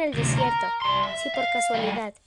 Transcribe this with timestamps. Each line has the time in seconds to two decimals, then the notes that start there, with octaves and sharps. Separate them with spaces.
0.14 D2 C3
0.37 A#4
0.82 G3 C6
1.04 E5
1.35 F5
1.75 G3 G#4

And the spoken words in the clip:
el desierto, si por casualidad